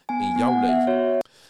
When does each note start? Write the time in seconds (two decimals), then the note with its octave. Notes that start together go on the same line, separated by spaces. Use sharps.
0.09 B3 G#5
0.36 B3
0.48 F#5
0.61 B3
0.69 E5
0.87 F#4 C#5